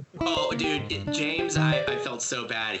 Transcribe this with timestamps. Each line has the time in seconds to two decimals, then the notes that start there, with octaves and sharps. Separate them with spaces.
0.21 E4
0.37 C5
0.51 A#3
0.64 G4
0.78 G#2
0.92 G2
1.07 D4
1.39 G4
1.56 D#3
1.72 D5
1.88 G#4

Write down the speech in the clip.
Oh, dude, it- James, I, I felt so bad.